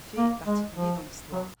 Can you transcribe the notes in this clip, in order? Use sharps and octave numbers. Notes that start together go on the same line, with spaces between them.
A#3
G#3
F3
F#3